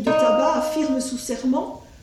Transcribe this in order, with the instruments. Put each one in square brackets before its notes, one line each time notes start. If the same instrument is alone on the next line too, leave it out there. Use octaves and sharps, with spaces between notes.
[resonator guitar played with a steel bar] D#4